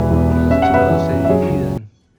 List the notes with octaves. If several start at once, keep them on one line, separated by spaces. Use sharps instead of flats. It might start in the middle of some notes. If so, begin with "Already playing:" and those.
Already playing: E1 E3 B4
E2
B3
C#4 E5
F#5
F#2 B4 E5
E3
F#2
E5
F#3 G#4 C#5
C#2